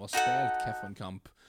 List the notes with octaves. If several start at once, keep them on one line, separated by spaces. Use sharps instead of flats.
D#4 F#4 A4 F#5